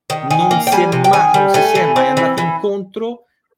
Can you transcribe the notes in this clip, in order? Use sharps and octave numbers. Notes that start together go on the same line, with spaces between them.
D#3
D#3 G#5
A#3
G5
G3 G#5
C3
G5
D#3 G#5
G3
A3 G#5
E3
C4
E3
E3